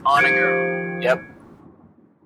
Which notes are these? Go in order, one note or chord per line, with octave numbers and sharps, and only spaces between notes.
D#3 F3 G4 G#6 C#7 D7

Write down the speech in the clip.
on a girl. Yep.